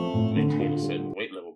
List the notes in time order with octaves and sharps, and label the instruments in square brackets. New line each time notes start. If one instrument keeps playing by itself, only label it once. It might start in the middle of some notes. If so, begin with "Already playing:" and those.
Already playing: [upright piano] F3 C4 [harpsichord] A3
[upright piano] A2
D3
F4
G3